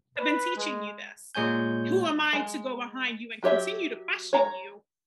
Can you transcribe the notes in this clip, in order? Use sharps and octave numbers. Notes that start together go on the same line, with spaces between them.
B4
G#3
A#2 G#3 C#5 G#5 G6
G#3
F#3 G4 C#5 E5
C#5 A#5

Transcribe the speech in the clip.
I've been teaching you this. Who am I to go behind you and continue to question you